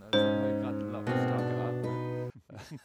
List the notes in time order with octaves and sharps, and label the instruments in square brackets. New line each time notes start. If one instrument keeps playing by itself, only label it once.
[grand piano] G#2 [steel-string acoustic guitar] C#4 [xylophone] C5
[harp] B2 [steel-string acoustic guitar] A#3 C4
[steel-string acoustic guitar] D4
D#4 B4